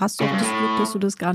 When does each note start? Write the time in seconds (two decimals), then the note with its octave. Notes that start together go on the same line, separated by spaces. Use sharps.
0.21 C#3
0.32 G2
0.42 A2